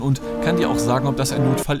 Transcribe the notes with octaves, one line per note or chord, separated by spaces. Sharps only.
D#3 A#3 D4
D3 F3 G#3 D#4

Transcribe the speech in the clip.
und kann dir auch sagen, ob das ein Notfall